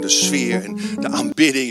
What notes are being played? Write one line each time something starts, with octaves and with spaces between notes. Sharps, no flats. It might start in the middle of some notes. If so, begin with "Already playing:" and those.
Already playing: D4 A4 B4
F#3
F#3
G#3
A3
C#4
D4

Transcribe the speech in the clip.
de sfeer en de aanbidding,